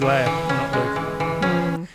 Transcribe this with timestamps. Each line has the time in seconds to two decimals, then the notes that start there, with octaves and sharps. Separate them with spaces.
0.01 E3
0.26 E3
0.49 C#4
0.73 G#3
0.96 E3
1.20 E3
1.42 C#4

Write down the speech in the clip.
Leia, not Luke, Hmm.